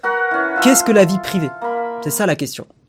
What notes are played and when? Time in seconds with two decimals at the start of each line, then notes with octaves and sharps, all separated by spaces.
0.03 F#4 A#4 B4 F#5
0.31 E3 C#4
0.56 F4 A4 C6
1.61 A#3 B5